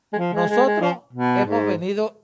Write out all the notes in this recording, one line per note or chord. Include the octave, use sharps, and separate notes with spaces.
G#3
F3
G#3
G#3
G#3
F3
B2
G#2